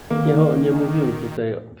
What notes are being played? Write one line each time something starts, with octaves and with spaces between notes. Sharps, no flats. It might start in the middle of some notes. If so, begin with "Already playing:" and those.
D#3 A#3